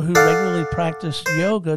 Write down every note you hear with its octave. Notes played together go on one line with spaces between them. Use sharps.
A4 D5 F5 F#5
C5